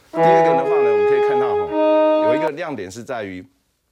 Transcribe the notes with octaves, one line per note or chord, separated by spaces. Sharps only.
E3
G#4
D#4